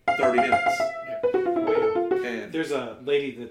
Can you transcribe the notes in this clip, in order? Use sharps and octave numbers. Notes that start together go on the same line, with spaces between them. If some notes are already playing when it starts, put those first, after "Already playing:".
F5
E5
F5
F5
F5
E5
B4
F#4
F4
E4
A4
A#4
A4
F4
F#4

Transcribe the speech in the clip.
30 minutes. Yeah. Oh, yeah. And There's a lady